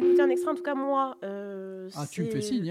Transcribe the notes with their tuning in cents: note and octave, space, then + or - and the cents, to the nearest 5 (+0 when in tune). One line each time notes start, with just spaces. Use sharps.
F4 +25